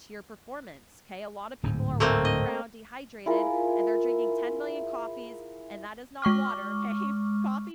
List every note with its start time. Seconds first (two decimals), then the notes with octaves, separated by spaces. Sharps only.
1.63 D1 G#2
2.00 A3 A#3 C4
2.25 D#5
3.26 E4 F4 G#4 A#4
6.22 G#3 C#6 D6 F6